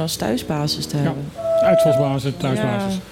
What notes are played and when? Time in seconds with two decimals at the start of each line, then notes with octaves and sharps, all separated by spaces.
0.13 B1
0.55 D#2
1.37 E5
2.29 F3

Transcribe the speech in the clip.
als thuisbasis te hebben. Uitvalsbasis, thuisbasis.